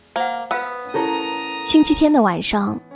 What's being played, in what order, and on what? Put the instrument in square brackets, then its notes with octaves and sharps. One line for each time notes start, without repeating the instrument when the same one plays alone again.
[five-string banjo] A#3 [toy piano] C5 F#5
[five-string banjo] B3 [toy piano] B4 F5 E6
[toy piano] C#4 E4 [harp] A4 A#4 C#5 [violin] A#5 D#6